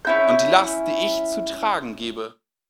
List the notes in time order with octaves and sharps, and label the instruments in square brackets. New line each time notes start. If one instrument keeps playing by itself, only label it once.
[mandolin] C#4 E4 G6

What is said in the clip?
Und die Last, die ich zu tragen gebe,